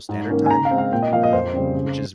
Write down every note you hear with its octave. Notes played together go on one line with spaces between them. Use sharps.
G#2
D#3 A#3 C#4
G#5
C#3 A#5
F5
G#3 C4
F5
A#2 G5
D#5
F3 A#3 F5
D#5
F2 C5
C#3 G3 C4
C#3